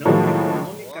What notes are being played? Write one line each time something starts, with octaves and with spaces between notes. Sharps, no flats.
A2 D#3 F3 F#3 G#3 A#3